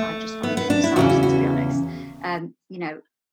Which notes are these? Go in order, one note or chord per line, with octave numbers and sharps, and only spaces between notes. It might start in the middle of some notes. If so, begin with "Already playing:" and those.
Already playing: A3
B3
B3
D4
E4
E2 C#3 E3 F#4
F#4
F#4